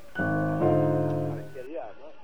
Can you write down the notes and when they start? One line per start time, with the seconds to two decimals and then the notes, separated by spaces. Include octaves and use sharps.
0.15 G#1 F#6
0.60 G#2 D3 D#4 F4 C5 F5